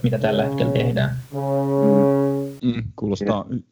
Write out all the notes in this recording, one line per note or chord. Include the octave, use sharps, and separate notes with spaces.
C#3
C#3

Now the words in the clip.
mitä tällä hetkellä tehdään. Mm. Mm, kuulostaa ja.